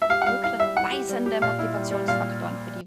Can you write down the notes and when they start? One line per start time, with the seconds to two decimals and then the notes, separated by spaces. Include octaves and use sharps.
0.02 E5
0.10 G4 F5
0.22 F#5
0.26 G3 F5
0.43 E4 F5
0.59 G3 E5
0.76 E4 F#5
0.92 G4
1.09 G3
1.26 G4
1.42 A#2 F5
1.59 E4
1.75 G3
1.91 G3
2.08 A#2 F5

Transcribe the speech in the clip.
wirklich beißende Motivationsfaktoren für die?